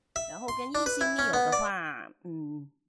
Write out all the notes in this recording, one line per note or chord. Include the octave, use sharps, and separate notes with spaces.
E5
C6
D4
B4
E4
C#4
B3
D5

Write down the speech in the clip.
然后跟异性密友的话，嗯，